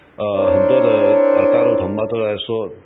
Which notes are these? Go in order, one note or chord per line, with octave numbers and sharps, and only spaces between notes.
C4 D4 E4 A#4 C5 C#5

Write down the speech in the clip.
呃很多的呃大陆同胞都在说，